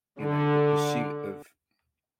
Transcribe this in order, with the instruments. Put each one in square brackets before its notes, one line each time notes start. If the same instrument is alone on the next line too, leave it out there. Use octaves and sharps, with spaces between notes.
[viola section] D3